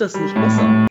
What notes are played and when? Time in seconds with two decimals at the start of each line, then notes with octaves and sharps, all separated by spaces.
0.14 G3
0.36 A2
0.58 A2